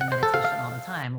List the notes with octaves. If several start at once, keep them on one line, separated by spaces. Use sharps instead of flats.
F#5
C5
A4
F5
F5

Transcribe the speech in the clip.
in meditation all the time